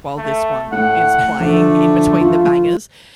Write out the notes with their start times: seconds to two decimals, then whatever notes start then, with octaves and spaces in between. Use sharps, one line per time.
0.18 A3
0.72 A2 F#5
1.40 D3 F3 A3
2.21 F4